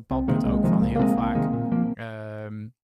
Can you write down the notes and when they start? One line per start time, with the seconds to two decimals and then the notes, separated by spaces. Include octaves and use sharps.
0.11 C2 C4
0.28 C3 D#3 G#3 A#3
0.46 C2 G#3
0.63 C3 D#3 F3 G#3
0.82 C2 A#3
0.96 A#3
0.99 C3 D#3 G#3 C4
1.18 C2
1.35 C3 D#3 G#3
1.53 A#2
1.72 F3 A#3